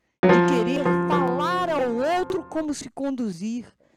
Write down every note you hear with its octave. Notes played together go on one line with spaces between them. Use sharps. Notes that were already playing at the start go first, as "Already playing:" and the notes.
F#3
F3
F3
F3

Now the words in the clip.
de querer falar ao outro como se conduzir,